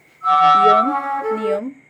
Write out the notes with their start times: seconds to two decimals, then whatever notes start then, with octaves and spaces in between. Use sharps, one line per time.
0.23 F#5 D6 E6
0.84 C#4
1.23 A4